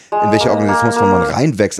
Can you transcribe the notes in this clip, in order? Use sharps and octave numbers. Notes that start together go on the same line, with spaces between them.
G#3
A#3
A#3
A#3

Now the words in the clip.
in welche Organisationsform man reinwächst.